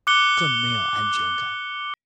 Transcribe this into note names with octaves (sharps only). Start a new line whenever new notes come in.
D6 F#6 C#7 G7